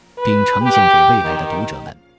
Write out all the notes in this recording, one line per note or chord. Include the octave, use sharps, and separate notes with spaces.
B4
G4
D#3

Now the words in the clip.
并呈现给未来的读者们，